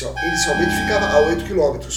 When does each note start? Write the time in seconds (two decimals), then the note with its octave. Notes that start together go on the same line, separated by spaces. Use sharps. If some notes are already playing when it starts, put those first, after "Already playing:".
0.16 G5 G#5
0.53 F2 G#2 C#3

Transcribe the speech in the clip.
inicialmente ficava a 8 quilômetros,